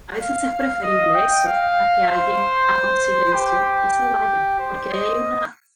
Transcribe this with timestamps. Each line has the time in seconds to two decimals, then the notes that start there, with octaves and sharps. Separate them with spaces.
0.20 F5
0.52 F5
0.83 D#5
1.14 G5
1.46 F5
2.08 C5
3.34 G4
4.59 C5
4.92 D#5